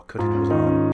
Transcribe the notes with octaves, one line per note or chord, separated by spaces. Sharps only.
G#2 F4
C#4
D#3 D#4
C#4